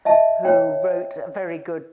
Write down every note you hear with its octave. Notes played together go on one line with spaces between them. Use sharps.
D#5 E5 A5
C#5 G5